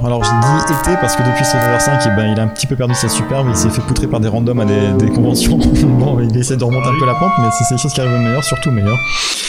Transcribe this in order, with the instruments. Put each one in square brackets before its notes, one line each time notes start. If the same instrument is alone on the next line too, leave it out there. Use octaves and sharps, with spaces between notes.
[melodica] F4 G#4
C#4 D#4
D4 D#5 G5
[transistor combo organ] B4 C#5 G5 A5 A#5
D#3 A3 B5
B5
F2 D#3 A3
[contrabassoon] G#1
F2
C3
B1
A#1
B1
C#2
[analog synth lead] C#6
[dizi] F5
[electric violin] E5
D6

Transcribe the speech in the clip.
Alors je dis était parce que depuis Street Fighter 5, eh ben, il a un petit peu perdu sa superbe, il s'est fait poutrer par des randoms à des, des conventions. bon, il essaie de remonter un peu la pente, mais c'est des choses qui arrivent au meilleur, surtout au meilleur.